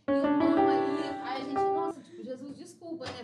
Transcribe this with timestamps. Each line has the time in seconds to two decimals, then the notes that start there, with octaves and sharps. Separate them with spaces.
0.08 C#4
0.24 D4
0.40 E4
0.57 G4
1.56 G4